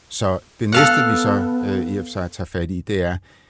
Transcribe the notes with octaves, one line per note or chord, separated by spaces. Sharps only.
B3 A4 F5 F#5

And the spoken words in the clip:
Så det næste, vi så øh, i og for sig tager fat i, det er,